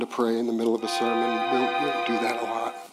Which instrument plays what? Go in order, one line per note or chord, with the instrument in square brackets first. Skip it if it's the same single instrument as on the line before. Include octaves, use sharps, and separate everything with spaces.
[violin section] F4 B4 G5 D#6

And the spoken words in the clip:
to pray in the middle of a sermon, we don't, we don't do that a lot.